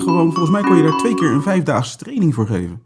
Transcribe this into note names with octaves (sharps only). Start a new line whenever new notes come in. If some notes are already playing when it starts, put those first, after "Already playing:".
Already playing: C#4 F#4
B5
C#6
C#4 F#4 B5
C#6
B5
D6